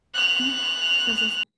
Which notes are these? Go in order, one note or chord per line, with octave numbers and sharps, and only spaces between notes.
F#6 F7